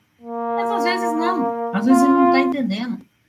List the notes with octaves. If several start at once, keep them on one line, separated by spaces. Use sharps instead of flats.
A#3
F4